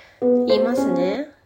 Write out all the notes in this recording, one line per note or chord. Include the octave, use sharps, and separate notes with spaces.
B3
C5
C#4